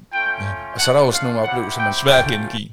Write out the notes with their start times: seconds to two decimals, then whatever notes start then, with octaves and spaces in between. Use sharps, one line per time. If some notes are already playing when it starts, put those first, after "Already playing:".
0.12 A3 C#4 F4 G5
0.78 A3 D4 F4 F#5
1.12 F5
1.44 C4 E4 G4 F#5
1.78 G5
2.10 A3 C#4 F4 G5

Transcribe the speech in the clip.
Ja. og så er der også nogle oplevelser, man, Svær at gengive.